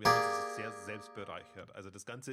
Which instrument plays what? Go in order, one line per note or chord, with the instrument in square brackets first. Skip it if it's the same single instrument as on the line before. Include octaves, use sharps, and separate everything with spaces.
[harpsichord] A#3 G4 G#4 D5